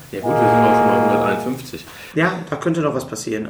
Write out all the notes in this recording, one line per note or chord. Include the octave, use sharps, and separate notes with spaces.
A#2 A#3 F#4 G#4 D#5 G#5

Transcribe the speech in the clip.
Ja gut, wir sind aber auch schon mal 151. Ja, da könnte noch was passieren.